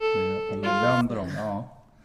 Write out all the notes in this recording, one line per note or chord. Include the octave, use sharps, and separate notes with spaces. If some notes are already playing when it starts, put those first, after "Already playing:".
Already playing: A4
F4